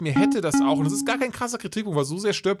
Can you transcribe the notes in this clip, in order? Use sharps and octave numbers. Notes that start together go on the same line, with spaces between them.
C#4
C#4